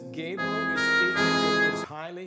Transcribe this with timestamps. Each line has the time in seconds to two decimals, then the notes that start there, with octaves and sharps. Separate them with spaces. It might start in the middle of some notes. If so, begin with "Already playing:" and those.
Already playing: A#2 F3 C4
0.38 F2 E3 G#3 C4 G#4
0.76 A#4
1.15 F2 E3 G#3 C4 G#4